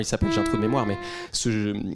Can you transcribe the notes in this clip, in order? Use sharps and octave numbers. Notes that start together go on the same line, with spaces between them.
E4
F4